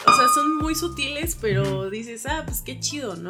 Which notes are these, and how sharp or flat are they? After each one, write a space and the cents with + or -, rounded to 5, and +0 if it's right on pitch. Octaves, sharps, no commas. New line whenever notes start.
D#6 -25